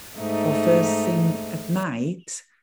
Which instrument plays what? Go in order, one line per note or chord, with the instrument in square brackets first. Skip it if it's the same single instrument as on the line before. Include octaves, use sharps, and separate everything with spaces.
[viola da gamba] G#2 A3 D#4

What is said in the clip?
or first thing at night,